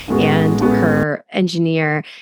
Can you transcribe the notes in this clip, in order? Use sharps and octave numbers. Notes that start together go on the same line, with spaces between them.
A1 A2 G#3 B3 F#4
A1 A2 G#3 B3 F#4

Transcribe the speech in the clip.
and her engineer